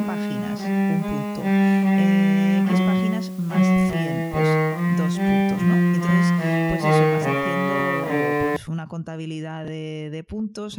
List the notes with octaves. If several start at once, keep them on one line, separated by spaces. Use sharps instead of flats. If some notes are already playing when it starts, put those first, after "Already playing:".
Already playing: G#3
G3
G#3
G3
G3
F#3
F#3
E3
D#3
F3
G3
F3
F3
E3
D#3
C#3
D3